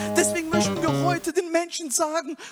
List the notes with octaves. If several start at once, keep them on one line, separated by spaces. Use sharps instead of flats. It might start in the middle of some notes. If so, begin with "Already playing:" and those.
Already playing: G#2 G#3
G#2 G#3
G2 G3
D2 D3
C#3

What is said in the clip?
Deswegen möchten wir heute den Menschen sagen,